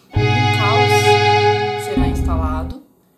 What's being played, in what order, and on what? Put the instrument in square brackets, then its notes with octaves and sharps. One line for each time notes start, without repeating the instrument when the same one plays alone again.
[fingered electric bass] G#2 B2 [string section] G#4 F#5
[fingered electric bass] D#1 B1 C4